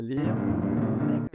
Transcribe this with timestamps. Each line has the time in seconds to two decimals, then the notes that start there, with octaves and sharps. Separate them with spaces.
0.17 D3
0.24 A2 C3
0.36 G2 A#2
0.49 F2 A2
0.62 G2 A#2
0.77 D3
0.81 A2 C3
1.00 A#2 D3